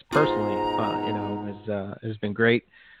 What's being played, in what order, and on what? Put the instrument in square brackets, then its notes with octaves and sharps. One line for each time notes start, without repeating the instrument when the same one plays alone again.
[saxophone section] G#2 B2 D#4 [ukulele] F4 G#4 C5 [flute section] A#5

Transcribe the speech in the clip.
personally. Uh, you know, has uh, has been great.